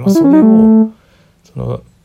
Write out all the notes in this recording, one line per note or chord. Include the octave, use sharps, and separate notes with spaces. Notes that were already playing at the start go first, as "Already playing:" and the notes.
G3
E4
C#4
D#4
A3